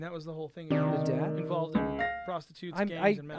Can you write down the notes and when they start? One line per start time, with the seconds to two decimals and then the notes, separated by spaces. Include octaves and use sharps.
0.70 C3 D#3 D4
1.75 C#2
1.99 F5 A#6